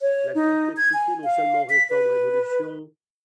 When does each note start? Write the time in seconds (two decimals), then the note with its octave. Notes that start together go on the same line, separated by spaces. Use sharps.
0.01 C#5
0.35 D#4
0.77 G#6
0.94 G#5
1.24 F5
1.70 B6
1.90 B4